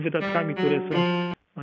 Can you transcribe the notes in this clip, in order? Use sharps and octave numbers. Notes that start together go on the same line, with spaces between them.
G3
F#3
F3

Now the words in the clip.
wydatkami, które są no